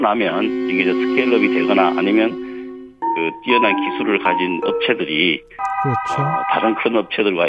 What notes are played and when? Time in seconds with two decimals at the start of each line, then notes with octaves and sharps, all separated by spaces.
0.20 C4 F#4
3.02 E4
3.50 B5
3.71 D4
3.86 F4
4.25 A#5
4.62 A#4
5.59 G5 B5 D#6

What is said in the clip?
나면 이게 이제 스케일업이 되거나 아니면 그 뛰어난 기술을 가진 업체들이 그렇죠. 어, 다른 큰 업체들과